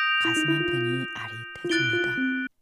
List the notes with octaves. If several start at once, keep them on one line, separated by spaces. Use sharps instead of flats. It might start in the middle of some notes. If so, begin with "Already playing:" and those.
Already playing: D#6 G6 A#6 D7 F7
E4
D#4
E4
F4
F4
E4 F#6 A6 D7 G7
F4
C4